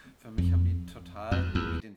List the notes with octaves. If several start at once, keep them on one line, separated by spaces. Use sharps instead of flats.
F2
F2
E2